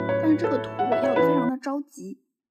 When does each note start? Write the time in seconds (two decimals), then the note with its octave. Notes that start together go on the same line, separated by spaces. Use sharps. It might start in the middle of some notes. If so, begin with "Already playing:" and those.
Already playing: A2 F#3 C#4 E4 B4
0.09 C#5
0.44 A4
0.79 F#5
0.92 E5
1.04 C#5
1.16 E3 C#4 E4 B4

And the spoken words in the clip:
但是这个图我要的非常的着急